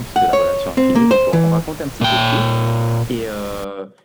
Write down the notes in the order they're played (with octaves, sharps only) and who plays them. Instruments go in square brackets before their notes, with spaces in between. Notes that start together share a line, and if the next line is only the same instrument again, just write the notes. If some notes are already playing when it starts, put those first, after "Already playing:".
[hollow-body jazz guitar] F#5
C#5
C4
A#3
C5
E3
[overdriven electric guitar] A#2 G5